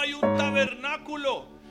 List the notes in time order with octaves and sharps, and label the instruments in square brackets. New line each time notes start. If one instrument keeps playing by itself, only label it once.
[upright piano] G#2 C#5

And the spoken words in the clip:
hay un tabernáculo